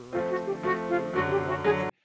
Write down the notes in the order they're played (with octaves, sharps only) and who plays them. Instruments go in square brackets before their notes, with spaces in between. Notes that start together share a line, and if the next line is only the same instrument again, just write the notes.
[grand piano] F3 A3 C4 [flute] F4
[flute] F#4
G4
[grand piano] F3 A3 C4 [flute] F#4
[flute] F4
[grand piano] F#2 D3 F#3 [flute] F#4
[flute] G4
F#4
[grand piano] D3 F#3 [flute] G#4